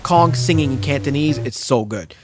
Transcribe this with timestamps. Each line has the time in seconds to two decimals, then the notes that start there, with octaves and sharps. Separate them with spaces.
0.17 B2
0.54 G2
1.28 A#2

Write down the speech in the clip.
Kong, singing in Cantonese. It's so good.